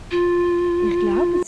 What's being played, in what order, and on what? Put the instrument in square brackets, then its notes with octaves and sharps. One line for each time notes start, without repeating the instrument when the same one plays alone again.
[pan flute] F4